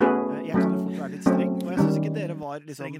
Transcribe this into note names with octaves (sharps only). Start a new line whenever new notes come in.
A3 B3 C#4 F#4 G#4 B4
F#3 A3 C#4
F#3 A3 C4 C#4
D#3 G3 C#4